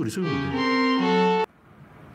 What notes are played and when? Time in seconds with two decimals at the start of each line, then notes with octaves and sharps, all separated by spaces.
0.23 C#3 C#4 G4
0.53 C4 A#4 C6
0.99 F#3 F#4 A4